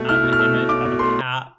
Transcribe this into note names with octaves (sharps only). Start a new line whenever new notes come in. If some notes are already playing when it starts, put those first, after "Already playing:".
Already playing: B2 A3
E4 F6
B2
F6
A3 E6
B2
E4 D6
B2
A3 C6